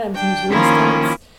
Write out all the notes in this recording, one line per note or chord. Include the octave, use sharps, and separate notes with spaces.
D4 G5
D#3 F3 A#3 C#4 E4 F4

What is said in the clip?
Hebben ze nu zo gestemd?